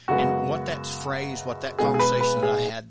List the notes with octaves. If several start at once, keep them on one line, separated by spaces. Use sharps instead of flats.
F#2 C#3 G#3 B3 F#4
B1 B2 G#3 B3 G#4
G#4
B4
B4
G#4